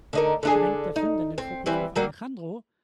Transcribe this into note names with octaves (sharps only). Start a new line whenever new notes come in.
D3 D#4 A#4
D3 D4 G#4
D#4
C4
E3 G3 C4
F#3 G3 A#3